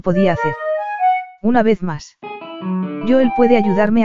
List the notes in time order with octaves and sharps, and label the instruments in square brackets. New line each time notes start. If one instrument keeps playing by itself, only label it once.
[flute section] D5
A#4
D#5
G#5
F#5
[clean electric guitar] G#4
E4
F#3
D3
E4
G5
A#4